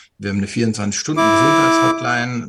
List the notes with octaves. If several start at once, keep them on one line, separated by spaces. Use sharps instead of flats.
E4 D6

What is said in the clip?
Wir haben eine 24-Stunden-Gesundheitshotline.